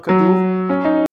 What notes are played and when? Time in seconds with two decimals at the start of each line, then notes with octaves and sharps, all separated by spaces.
0.09 F#3
0.69 C#4
0.85 D#4